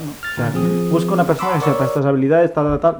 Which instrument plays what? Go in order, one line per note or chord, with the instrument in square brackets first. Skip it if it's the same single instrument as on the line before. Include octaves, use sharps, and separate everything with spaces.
[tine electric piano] F6 A6
A#2 D3
F3 C4 G#4 D#6
F#5 A5 B5 C6 D6 E6
A#4 C#5 D5 C#6 E6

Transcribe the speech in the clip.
¿no? O sea, busca una persona que sepa estas habilidades, tal, tal, tal.